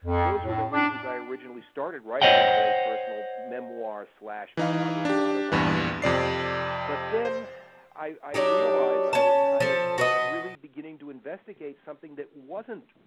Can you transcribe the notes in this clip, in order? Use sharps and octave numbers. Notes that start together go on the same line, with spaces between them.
F2
A2
D4
C5 C#5 D#5 F#5 G5
E3 D#4 F5
D4 G4
A#1 E2 G2 E3
F2 C3 D5 C7
C5
F#3 D4 D#4 G4
C#4 A5
F3 A4
F#4 B4 D#5